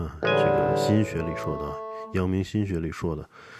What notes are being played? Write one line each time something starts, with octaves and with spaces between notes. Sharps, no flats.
A1 D3 G3 G#3 G#5
A3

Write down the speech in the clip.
这个心学里说的，阳明心学里说的，